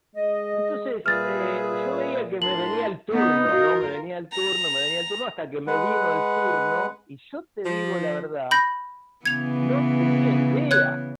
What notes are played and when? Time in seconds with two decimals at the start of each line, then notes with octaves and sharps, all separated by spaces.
0.15 G#3 D#5
1.06 A#2 G3 F4 G#4 B4 E5 F6 A6
2.42 A2 D4 F4 A#4 A5 C6 F#7
3.14 B3 D#4
3.50 F4 F#4 A#4
4.32 A#5
5.67 G#3 B4 F#5
7.65 F3
8.51 B5 G6 A#6
9.26 C#3 E3 B3 G#6 F7
10.71 C#5 F#6 G#6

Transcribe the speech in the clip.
Entonces, eh, yo veía que me venía el turno, ¿no? Me venía el turno, me venía el turno, hasta que me vino el turno, y yo te digo la verdad, no tenía idea